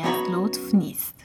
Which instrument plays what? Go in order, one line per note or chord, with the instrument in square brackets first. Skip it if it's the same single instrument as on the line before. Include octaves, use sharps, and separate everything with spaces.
[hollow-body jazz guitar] F#2 B3 D#4 F#4 C#5 B5